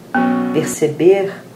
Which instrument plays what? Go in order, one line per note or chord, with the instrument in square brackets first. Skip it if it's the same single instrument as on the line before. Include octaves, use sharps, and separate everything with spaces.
[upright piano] B2 F#3 C#4 F#4 C#5 [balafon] B3